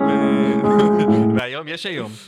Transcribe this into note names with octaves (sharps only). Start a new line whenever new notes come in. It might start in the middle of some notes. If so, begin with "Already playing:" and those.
Already playing: A2 G#3 C#4
G#3
G#3
A2